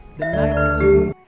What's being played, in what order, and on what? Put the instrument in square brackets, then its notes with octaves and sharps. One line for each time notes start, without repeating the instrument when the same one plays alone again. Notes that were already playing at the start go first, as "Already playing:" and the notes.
[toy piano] E5
[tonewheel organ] D2 D3 A3 [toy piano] D5
[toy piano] D5
B4
G4